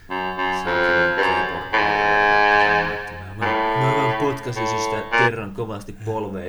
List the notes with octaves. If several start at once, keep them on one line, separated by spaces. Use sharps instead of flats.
F#2
F#2
F2
G2
F#2
A2
G#2
A#2
A2
A2
A#2